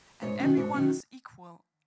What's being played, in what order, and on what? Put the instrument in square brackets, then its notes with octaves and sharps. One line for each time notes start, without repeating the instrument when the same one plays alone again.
[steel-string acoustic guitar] G#2 C#5
D#3 F#3 C#4
G#2 C#5
D#3 F#3 C#4